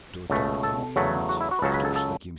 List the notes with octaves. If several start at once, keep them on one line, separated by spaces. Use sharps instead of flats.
C#2 B2 A3
A4
E2 C#3 F#3 A3
F#4
E4
F#4
B4
C#2 C#3 F#3 A4
B4
A4
A4